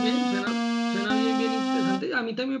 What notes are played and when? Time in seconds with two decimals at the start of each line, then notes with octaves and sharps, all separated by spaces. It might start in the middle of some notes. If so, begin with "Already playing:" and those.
Already playing: B3
0.47 A#3
1.10 C4